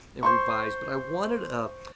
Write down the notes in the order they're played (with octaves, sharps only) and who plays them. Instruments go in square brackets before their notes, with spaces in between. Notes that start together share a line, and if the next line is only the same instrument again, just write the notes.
[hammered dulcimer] C5 C6 C#6